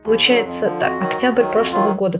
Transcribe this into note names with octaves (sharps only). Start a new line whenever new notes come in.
D#2
D3 F#3
F2
D3 F3
F2 F#4
D#3 F#3
D#2
D#3 F#3
F2 F#4
D#3 F#3 F4